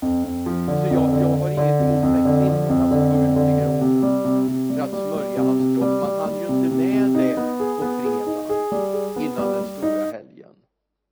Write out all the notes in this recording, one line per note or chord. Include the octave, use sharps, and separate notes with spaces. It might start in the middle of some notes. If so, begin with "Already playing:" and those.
F2
F2
F3
D3
F2
D3
D3
D3
F2
F2
D3
F3
F2
D3
F2
D3
C3
C3
G3
C3
C3
G3
G3
G3
C3
C3
G3
G3
G3
C3
C3
C3
D#4
B3
G#4
B3
G#4
D#4
G#4
G3
G#4
B3
G3
G3
D#4